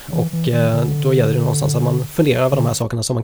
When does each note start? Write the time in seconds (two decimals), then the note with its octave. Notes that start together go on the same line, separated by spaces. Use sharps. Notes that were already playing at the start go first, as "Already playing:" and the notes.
0.13 E3
0.33 E3
0.53 D#3
0.73 D3
2.53 D3